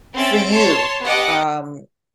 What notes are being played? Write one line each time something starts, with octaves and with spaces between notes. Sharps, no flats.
C4 C#4 E5 A6 D7
C#5 A5 C6
B3 D4 G4 D#5 F#5 D6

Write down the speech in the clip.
for you. Um